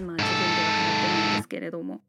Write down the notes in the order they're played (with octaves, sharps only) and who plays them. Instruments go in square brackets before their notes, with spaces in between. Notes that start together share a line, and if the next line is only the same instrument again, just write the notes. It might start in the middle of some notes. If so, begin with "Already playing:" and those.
[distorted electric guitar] G#2 A4